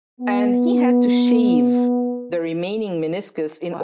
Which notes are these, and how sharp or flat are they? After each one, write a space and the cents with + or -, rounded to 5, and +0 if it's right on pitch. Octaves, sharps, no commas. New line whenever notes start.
B3 -15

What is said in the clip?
and he had to shave the remaining meniscus in Wow.